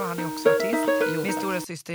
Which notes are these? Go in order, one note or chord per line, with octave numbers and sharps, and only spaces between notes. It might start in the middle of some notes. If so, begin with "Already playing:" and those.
Already playing: A#4
D#4
A#4 C#5
E5
D#4 E5
C#5
A#4 B4
D#4